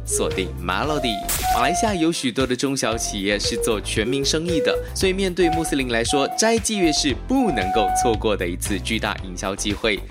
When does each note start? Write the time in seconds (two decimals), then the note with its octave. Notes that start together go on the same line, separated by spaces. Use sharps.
0.10 G#4
0.23 A#4
0.88 F5
0.95 D#5
1.03 F5
1.42 F#5
1.53 F5
2.83 F5
3.44 B4
3.48 A#4
4.05 F#4
4.13 G#4
4.46 B4
5.43 F#5
6.09 F#5
6.18 F5
6.28 F#5
6.74 F5
7.39 F#5
7.46 F5
7.53 F#5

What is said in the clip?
锁定 Melody。马来西亚有许多的中小企业是做全民生意的，所以面对穆斯林来说，斋戒月是不能够错过的一次巨大营销机会。